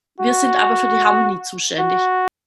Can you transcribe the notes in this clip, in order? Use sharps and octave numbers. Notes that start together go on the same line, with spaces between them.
F#4
F#4